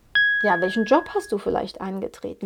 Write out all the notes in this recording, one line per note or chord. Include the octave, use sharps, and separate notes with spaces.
G#6